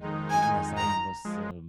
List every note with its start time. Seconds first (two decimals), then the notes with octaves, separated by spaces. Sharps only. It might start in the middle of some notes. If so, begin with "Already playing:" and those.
Already playing: F2 D#3 G#3 D#4
0.30 G#5
0.77 A#5
1.25 F3 G#3